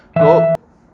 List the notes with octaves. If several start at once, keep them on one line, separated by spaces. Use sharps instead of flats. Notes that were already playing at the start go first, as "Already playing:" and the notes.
E3 E5